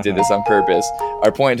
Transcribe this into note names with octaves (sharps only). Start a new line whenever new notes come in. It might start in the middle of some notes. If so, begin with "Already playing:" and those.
F5 A#5
A#4 G#5
F5
G#4 A#5